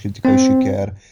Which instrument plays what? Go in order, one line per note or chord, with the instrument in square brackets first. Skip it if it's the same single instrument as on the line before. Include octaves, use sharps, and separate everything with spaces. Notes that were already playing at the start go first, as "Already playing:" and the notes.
[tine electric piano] C4